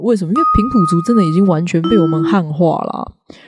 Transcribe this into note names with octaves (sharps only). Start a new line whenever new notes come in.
D#6
E4